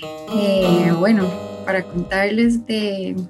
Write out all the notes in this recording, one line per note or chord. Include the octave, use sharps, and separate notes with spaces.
D#3
G#3 A3
F3 F#3 A3 B3 D4 D#4
E3
G2 G#3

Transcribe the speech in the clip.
Eh, bueno, para contarles de